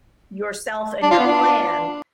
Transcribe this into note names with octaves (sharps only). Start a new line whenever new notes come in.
D4
F4
B3
D4